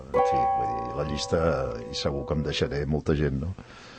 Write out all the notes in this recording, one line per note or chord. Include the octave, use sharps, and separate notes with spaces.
B4 C#5 G5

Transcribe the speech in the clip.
en fi, vull dir, la llista, i segur que em deixaré molta gent, no?